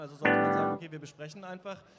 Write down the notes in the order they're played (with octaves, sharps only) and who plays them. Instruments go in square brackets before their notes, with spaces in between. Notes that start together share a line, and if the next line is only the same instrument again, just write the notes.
[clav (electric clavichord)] A2 B3 D4 [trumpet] G3